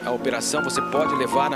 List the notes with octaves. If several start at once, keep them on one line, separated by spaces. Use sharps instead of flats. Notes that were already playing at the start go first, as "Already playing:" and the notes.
Already playing: F3 A#3 C#4 F#6
A#3 C#4
F3 F6
D#6
A#3 C#4 C#6
C#6
C6
F3 A#5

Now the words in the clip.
operação você pode levar na